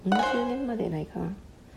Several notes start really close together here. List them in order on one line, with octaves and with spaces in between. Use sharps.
F#5 B5 G#5 C5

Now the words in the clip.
うん十年までないかな。